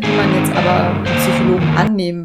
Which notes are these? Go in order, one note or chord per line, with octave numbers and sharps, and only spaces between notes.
G2 D#3 G#3 C4 G#4
G2 D#3 G#3 D5
F2 D#3 A#3 C5
F2 D#3 A#3